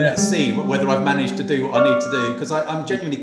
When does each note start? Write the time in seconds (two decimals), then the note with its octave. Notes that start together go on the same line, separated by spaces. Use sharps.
0.17 G3 G#3
1.75 D5 C#6 F6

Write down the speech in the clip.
let's see whether I've managed to do what I need to do because I'm genuinely